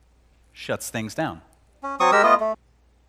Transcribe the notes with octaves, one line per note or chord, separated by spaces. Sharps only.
C#4
F#3 C4 C#6 D#6
G#3 G4 A#4 E6
A3 B3 F4 D#5
A3